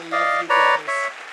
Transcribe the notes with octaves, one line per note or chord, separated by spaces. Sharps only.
D5 D#5 F5
B4 C#5 D5 A#5
C#5 E5